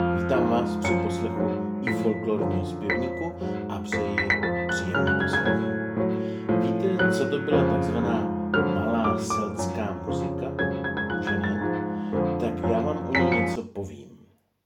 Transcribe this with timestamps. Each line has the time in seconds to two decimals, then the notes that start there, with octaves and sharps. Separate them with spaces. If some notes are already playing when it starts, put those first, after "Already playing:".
Already playing: F2 F3 F6
0.33 G#2 F3
0.84 F#2 F3 C#7
1.36 G#2 F#3
1.87 A2 F3 B6
2.38 F#2 D3 F3
2.89 F2 F3 B6
3.41 G#2 F#3
3.92 F2 F3 B6
4.18 B6
4.30 B6
4.43 F2 F3 A6
4.69 F#6
4.94 F#2 C#3 F#3 F6
5.07 F#6
5.20 G#6
5.33 G#6
5.46 A2 F#3 G#6
5.97 A2 F#3
6.49 A2 F3
6.99 A2 F#3 F#6
7.51 F2 C#3 F3
8.03 G#2 F3
8.53 F2 D3 F#3 F6
9.04 A2 F#3 D6
9.30 D6
9.56 F#2 F3
10.07 F2 C#3 F3
10.59 F2 C#3 F#3 G#6
10.84 G#6
10.97 G#6
11.10 G#2 F3 F#6
11.27 G#6
11.44 A6
11.61 G#2 F3
12.13 F2 D3 F3
12.63 F#2 F3
13.15 F#2 F3 B6
13.32 C#7